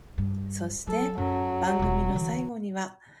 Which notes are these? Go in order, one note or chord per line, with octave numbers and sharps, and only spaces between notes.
G2
F#3 A4
F#2 F#3
E1 F4
D3 E3